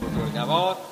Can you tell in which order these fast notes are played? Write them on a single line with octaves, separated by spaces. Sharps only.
C4 D#3 G#3 D3